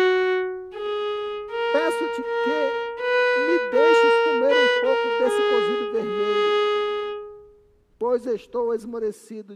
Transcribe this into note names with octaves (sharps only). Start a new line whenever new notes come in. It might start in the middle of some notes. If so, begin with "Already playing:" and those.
Already playing: F#4
G#4
A#4
A#4
B4
A#4
B4
A#4
G#4
G#4